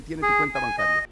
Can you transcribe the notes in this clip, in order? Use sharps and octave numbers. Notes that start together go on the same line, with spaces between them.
G#4
G#5
D#5